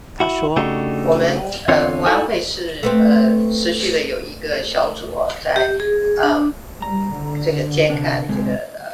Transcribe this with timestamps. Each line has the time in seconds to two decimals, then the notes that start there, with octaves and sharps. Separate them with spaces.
0.20 E4 F#4
0.57 C#3 A3 D4 D#4 F#4 G4
1.68 E2 D3 C4 C#4 F4 C#5
2.06 D#4 E4 F#4 A4 G#5
2.83 A3 B3 C4
5.56 G4
5.80 G#4
6.23 D4
6.82 G3 A#5
7.14 D3
7.90 C3 D4
8.29 C3 G#3 C4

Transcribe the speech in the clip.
他说：“我们呃，国安会是呃，持续的有一个小组，在呃，这个监看这个